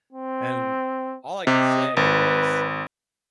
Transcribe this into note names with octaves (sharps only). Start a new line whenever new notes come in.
C4
C3 G4 D#5
G#1 B4